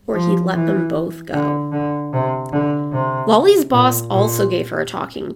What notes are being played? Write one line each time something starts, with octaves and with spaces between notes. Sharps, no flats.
F3
E3
D3
D3
C3
D3
C3
A#2
A#2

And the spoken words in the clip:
or he'd let them both go. Lolly's boss also gave her a talking